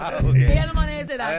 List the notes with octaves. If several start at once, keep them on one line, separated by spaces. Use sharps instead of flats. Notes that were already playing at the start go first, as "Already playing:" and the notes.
C3
D3
E3